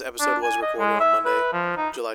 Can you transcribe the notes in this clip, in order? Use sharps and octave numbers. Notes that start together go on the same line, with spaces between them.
D4
G#5
D#5
G#3
E5
B4
F3
D#4